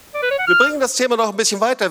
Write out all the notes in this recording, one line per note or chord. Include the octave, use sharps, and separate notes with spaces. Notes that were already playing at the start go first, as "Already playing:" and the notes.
D5
B4
C#5
F#5
F6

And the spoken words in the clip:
wir bringen das Thema noch ein bisschen weiter.